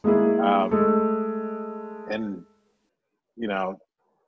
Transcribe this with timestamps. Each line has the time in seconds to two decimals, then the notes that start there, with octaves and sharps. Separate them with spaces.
0.04 G#3 A#3 E4 G#4
0.71 G#3 A3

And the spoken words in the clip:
Um, and you know,